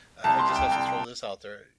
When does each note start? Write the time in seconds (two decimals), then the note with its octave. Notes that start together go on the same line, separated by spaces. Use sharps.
0.24 C2 A5
0.39 C6
0.48 C2
0.56 G5
0.71 C2 G5